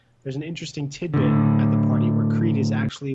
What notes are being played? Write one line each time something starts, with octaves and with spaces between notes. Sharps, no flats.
A2 D3